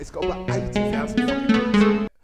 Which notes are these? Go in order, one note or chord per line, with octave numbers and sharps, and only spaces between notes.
F#3
B2
G#3
A3
B3
C#4
A3
B3
G#3
A3